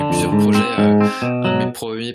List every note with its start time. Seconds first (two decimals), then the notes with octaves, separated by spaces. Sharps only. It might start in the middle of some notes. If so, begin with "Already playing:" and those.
Already playing: D3
0.10 F2
0.32 G#2
0.55 C4
0.78 G#2
1.01 C4
1.22 B2
1.45 F#3